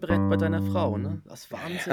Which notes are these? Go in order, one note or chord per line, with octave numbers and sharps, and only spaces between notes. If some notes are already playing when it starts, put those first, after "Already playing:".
G2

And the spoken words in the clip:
Brett bei deiner Frau, ne? Das ist Wahnsinn.